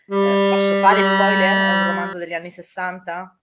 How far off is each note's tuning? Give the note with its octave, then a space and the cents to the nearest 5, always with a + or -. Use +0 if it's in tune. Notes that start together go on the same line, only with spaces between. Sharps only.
G3 +15
G3 -20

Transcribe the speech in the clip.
Eh, posso fare spoiler? È un romanzo degli anni 60?